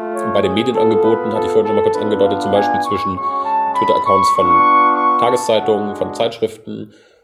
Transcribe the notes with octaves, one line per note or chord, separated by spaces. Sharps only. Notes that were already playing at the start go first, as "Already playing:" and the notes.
Already playing: A3 F4
C#5
G#4
B3 F4 A4
B4
A4
A4
B3 D4 F4 B4
F5
G#5
C#6
G#3 C#4 F#4 C#6
A5
B5
C#6
B3 D4 F4 C#6
C#6
A5
G#3 D4 F#4 F#5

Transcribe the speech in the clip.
Und bei den Medienangeboten hatte ich vorhin schon mal kurz angedeutet, zum Beispiel zwischen Twitter-Accounts von Tageszeitungen, von Zeitschriften